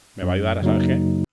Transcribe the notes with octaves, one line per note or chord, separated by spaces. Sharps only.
F#2
C#3 F#3 A#3 D#4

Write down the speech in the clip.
Me va a ayudar, a, ¿sabes qué?